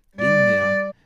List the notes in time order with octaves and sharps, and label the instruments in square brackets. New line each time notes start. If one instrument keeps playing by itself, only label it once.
[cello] G3 D5